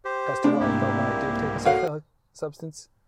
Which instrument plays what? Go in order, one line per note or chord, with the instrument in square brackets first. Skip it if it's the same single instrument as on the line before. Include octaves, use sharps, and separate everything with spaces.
[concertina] G4 C5
[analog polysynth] B2 [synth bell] A3 C4 [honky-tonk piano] D4
[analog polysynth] C2 G#2 A#3 [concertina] E4 G4
[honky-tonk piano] F#4 F5 [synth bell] A4 C#5